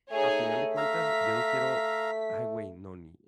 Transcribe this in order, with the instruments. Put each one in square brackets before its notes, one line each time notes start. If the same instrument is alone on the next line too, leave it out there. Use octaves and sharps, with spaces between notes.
[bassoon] A3 [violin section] D#4 G#4 C#5
[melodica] E5 F5 A#5 [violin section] B6